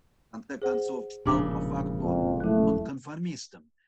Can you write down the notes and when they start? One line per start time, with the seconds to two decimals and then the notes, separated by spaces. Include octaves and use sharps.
0.62 G#4 C5 F#5
1.26 E1 A#1 C#3 D4 G4 D6
2.03 F2
2.40 F#3 A3 E4